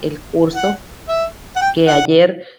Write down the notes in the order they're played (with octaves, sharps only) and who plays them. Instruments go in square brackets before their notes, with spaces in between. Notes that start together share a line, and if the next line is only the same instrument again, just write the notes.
[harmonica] F#5
E5
F#5
G5
F#5